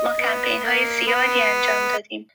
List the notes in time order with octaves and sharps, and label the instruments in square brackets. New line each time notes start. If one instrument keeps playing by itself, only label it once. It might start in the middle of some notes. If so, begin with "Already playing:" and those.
Already playing: [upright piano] D#5
[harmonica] B3
A#3
B3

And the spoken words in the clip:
ما کمپین های زیادی انجام دادیم.